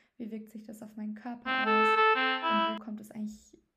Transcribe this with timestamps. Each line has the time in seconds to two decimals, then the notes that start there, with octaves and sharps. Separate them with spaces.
1.47 C4
1.66 A4
1.96 A4
2.16 C4
2.43 E4